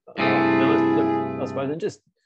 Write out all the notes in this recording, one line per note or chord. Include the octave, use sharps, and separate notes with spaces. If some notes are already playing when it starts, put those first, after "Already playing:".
G2 C3 A3 E4 G#4